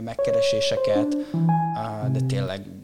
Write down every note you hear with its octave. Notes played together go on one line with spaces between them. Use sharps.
C#5
C5
D4
E3
G#5
C3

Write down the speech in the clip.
megkereséseket, de tényleg